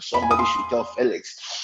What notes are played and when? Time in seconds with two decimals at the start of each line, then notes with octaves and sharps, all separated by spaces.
0.14 B5
0.22 G#5
0.31 D#6
0.39 C6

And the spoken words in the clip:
Somebody should tell felix